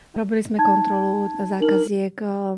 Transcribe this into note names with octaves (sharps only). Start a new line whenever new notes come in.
D#4 A5 G#6
D4 D#4 A#4 F#7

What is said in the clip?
Robili sme kontrolu zákaziek